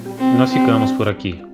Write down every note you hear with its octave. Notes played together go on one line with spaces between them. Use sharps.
C4
C4